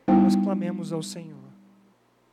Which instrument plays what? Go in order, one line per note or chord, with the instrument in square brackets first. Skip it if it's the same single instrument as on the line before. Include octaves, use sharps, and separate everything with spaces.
[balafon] G3 B3 D#4 E4 C5 G5